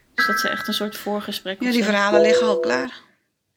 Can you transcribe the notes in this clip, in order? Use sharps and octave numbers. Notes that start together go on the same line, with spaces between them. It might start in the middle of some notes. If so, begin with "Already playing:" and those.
E6 G6 G#6 B6
F4 B4 E5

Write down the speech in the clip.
Dus dat ze echt een soort voorgesprek Ja, die verhalen liggen al klaar.